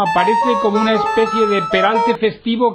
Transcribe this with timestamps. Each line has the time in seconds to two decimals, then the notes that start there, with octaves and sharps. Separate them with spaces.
0.05 A5
0.17 A#5
0.42 C#5
0.74 A4
0.94 G#4
1.05 A5
1.26 E6
1.71 E5
1.94 A#4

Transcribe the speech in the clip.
aparece como una especie de peralte festivo